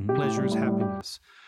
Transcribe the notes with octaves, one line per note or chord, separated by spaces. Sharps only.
G4
A2
G3
A2
G3
G4